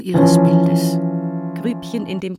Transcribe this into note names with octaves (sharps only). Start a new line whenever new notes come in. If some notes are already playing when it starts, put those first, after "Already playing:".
E3 F3 C#4